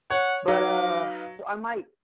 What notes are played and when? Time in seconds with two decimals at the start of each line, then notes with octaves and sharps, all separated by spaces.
0.10 C#5 F#5
0.48 F#3 D#4 B4 F5 D6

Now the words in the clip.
But uh, so I might